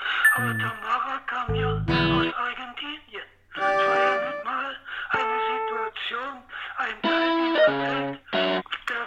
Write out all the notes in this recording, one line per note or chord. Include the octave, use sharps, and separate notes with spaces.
A6
G#1 A4
A#1 E2 D3 E3 F#3 B3 E4
G4 D5
A4
E4
D5 D#5
C#3
F#3 E5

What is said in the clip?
Aber mhm. Tamara kam ja aus Argentinien. Es war ja mit mal eine Situation, ein Teil dieser Welt, der